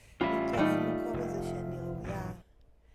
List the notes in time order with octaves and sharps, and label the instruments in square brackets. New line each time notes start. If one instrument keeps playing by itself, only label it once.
[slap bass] A1 C#4 [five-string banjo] G3 [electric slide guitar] F4 E5
[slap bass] A#2 E3 [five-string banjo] G3 A3 D#4
[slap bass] F1
A#1 G2 E3